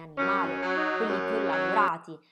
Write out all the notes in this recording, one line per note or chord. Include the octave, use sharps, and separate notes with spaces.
F#2 C#4
C#4
F#3
D#4
F#2 C#4
F#3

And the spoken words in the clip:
animale, quelli più lavorati,